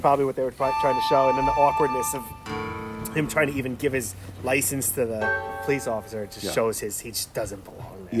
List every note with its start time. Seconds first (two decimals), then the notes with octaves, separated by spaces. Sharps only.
0.61 A5 D6
2.46 A2 D#3
5.21 G4 A4 C#5 G5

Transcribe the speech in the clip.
probably what they were trying to show, and then the awkwardness of him trying to even give his license to the police officer it just Yeah. shows his he just doesn't belong there.